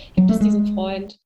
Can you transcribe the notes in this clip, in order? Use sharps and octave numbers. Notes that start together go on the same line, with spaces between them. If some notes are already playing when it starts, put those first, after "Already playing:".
F#3
A3
G#3